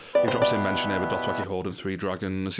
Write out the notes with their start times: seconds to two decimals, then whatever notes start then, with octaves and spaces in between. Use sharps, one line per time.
0.15 B2 G3 B3 E4 B4 D5
0.28 C5
0.42 D5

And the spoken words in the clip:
He drops in mention of a Dothraki horde and three dragons.